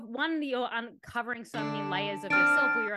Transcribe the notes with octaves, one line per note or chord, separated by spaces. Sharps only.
D3 D4
C4 D4 F6 A6 D7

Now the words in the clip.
one you're uncovering so many layers of yourself where you're